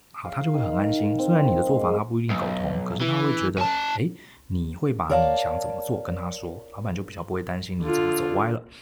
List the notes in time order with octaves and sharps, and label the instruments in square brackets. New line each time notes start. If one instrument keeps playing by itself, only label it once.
[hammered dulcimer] F5
D#3
C4
G#3
[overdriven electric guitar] B1
E3
C#4 A5
[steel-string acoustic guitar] A#4 C#5 D5 F5 G5 A5
[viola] D3 F4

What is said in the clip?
好，他就会很安心。虽然你的做法他不一定苟同，可是他会觉得，诶，你会把你想怎么做跟他说，老板就比较不会担心你整个走歪了。